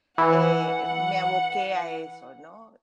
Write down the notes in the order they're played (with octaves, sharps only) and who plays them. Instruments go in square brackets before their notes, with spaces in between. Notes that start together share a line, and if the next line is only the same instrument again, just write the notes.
[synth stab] E3 [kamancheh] F#5